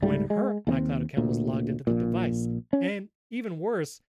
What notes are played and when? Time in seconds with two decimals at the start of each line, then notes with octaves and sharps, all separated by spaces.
0.02 C#2 G#2 G3 A3
0.30 G#3
0.67 D#2 G3 C4
1.17 D2 A#2
1.87 A#1 A#2
2.73 C#4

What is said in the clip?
when her iCloud account was logged into the device. And even worse,